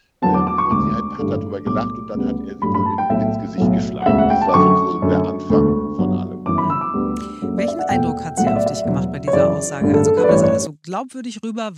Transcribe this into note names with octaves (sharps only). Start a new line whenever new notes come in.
E2 D3 F#3 B3 A5
D6
D6
C#6
E1 D2 D3 D6
A1 G2 D3 A3
B1 A2 G3 D6
D2 C#3 G3 B3
A1 G2 F#3 A3 B5
B5
A5
G5
B1 A2 F#3 E5
B1 A2 F#3
F#5
E1 D2 C#3 E5
F#5
G5
A5
D6
F#2 D3 F#3 A3 C#6
F#2 D3 A3
E1 D2 D3 A3
G1 G2 F#3
G1 F#2 E3 D6
B5
E6
D6
D2 D3 G3 B3
F#1 F#2 C#3 F#3 A3
D5
E5
F#5
F#1 E2 B2 A3 G5
B1 A2 F#3 F#5
E5
D5
E5
E2 B2 F#3
C#5
F#2 C#3 E3 D5
A1 G2 D3
A4
A4
B4
D5
A1 G2 E3 G3 C#5
C#5